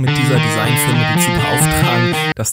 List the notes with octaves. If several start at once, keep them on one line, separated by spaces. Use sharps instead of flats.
D3
D#3
D3
D#3
F3
D3
D#3
F3
D#3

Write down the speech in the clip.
mit dieser Designfirma, die zu beauftragen, dass